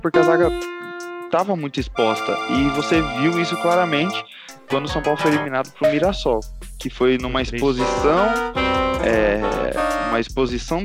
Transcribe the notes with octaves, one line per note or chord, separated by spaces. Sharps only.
F4
A2 F5 D6
C#3 B3 B4
F#3 C#5
E4 G#4
E3 G3 D#4 A4 B4
A2 F#3 G3 D#4 G#5
D#5
B2 G3 C4 D4 G4
B3 A#4
B2 G3 C4
E3 F3
F#3 B3 C#4 A4
D4 D#4 C#5 D#5 F5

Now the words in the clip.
porque a zaga estava muito exposta. E você viu isso claramente quando o São Paulo foi eliminado para o Mirassol, que foi numa exposição, é, uma exposição